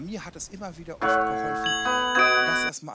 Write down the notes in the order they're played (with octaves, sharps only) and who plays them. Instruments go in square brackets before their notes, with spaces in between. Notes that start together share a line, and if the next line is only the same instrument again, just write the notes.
[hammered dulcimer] A2 C#5 F#5
[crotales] G#6 F#7
[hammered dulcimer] B3
[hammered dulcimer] B3 F#4 D#5 [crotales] G#6 D7